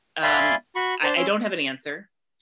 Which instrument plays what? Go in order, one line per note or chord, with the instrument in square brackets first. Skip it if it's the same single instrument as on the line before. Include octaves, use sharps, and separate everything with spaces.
[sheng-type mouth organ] D5 E5 F5 G#5 B5 C6
F#4 B5 C#6
D4 C5 A5 G6
C#4 C6 E6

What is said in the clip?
um, I, I don't have an answer